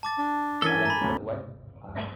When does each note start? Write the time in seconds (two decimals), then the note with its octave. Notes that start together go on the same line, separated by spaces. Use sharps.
0.03 A5 D6 A6
0.19 D4
0.62 E3 C#4 A4 A#4 G#5 A6 B6 G7
0.86 G2 A#5 B5
1.01 D2 C#4